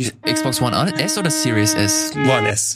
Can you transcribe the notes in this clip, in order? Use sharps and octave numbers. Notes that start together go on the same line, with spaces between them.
D#4
D#4
D#4
D#4
G#4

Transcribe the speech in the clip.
Xbox One S oder Series S? One S.